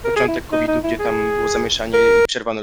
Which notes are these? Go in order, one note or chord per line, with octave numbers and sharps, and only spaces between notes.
A#4
G#4
E4
D#4
D#4
E4
G#4
A#4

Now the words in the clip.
początek COVID-u, gdzie tam było zamieszanie i przerwano